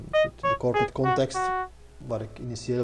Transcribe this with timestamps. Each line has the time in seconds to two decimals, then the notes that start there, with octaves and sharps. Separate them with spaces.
0.14 D#5
0.44 C#5
0.74 G#4
1.05 F#4
1.35 F#4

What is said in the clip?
goed, de corporate context, waar ik initieel